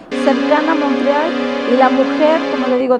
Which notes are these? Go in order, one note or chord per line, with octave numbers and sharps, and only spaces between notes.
B3 C#4 G#4 C5 D5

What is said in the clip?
cercana a Montreal y la mujer, como le digo,